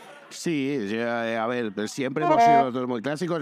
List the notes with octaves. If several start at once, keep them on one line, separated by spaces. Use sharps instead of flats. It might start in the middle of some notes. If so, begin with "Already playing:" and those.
F4
D#4
A#3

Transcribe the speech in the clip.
Sí, a ver, siempre hemos sido los dos muy clásicos.